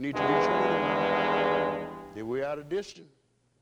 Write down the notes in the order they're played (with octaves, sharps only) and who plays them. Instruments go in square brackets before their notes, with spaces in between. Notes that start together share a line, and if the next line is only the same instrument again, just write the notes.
[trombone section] G#1 E2 G2 G#3